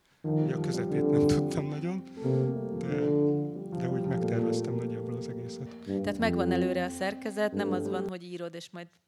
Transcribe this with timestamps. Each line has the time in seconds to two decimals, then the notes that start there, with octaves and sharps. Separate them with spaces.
0.24 D#3 F3
0.42 G3
0.58 F3
0.74 G3
0.91 D3 C4
2.17 A3
2.23 C3 A#3
2.40 A3
2.56 G3
2.72 F3
2.89 D3
3.55 G3
3.72 F3
3.89 G3
4.05 F3
4.17 A3
4.21 A#2 G3
4.39 A3
4.54 A3
4.71 A#3
5.87 G2
6.20 F2 C4
7.52 G2 A3
7.70 G3
7.86 G3